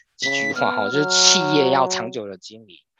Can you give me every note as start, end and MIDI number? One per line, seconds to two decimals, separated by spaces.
0.23 0.54 49
0.23 0.52 95
0.56 0.91 59
0.56 1.62 89
0.92 2.15 54